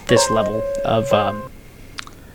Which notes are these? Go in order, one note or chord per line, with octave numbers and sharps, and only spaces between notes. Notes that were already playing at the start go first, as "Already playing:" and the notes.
C#5
C5 A#5
C6
D#5
C#5
C5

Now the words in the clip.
this level of um,